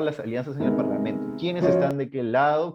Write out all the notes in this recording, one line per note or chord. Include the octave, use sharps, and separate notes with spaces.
C3 D#3 G#3 B3 A#4
F3 F#3 C#4 F4 C#5 D#5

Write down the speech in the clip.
las alianzas en el Parlamento. ¿Quiénes están de qué lado?